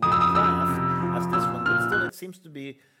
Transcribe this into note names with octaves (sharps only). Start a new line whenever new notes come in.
F2 D#6
E6
D#6
F2 E6
C3
F3
A#2 E6
A#2 F6
F#6